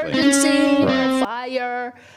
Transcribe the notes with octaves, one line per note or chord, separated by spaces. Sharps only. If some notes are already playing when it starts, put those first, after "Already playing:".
C4
C#4
C4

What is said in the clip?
emergency, you know, fire.